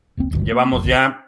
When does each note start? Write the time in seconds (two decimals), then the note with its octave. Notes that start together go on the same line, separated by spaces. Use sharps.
0.17 F1 C#2 A#3 C4
0.31 D#1 G#1 D2 G2
0.52 A#3
0.73 F1 F2
0.84 F#1 B1 D3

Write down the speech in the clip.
Llevamos ya